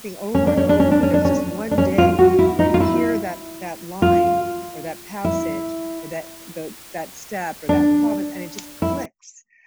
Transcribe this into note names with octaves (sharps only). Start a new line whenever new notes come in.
C#4
D4
C#4
D4
C#4
D4
C#4
D4
C#4
D4
C#4
F4
F#4
E4
D#4
F4
E4
F4
E4
D4
E4